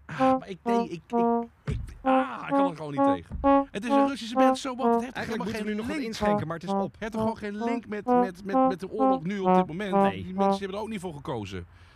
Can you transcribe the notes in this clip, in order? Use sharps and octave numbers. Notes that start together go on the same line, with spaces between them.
C4
A#3
A#3
C4
C#4
C#4
C#4
C#4
C4
A#3
G#3
G3
A3
A#3
B3
C4
C4
F#3
G3
G3